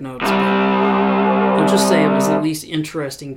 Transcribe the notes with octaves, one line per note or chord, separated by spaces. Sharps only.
C2 G3